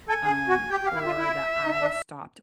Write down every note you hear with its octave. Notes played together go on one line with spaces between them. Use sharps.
A4 G#5
G#4
F#4
G4 G5
G4
F5
E4
F4 E5
E4
D#4
D4